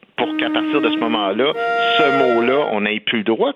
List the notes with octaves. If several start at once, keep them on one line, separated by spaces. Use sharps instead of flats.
D#4
A#4 F5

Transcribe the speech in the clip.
pour qu'à partir de ce moment-là, ce mot-là, on n'ait plus le droit.